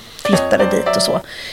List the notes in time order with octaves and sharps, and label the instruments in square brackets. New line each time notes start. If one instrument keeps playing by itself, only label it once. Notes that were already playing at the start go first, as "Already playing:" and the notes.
[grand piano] D5
F2 C#5 D#5
F#3 C5 D5
F#3 D5 E5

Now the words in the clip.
flyttade dit och så.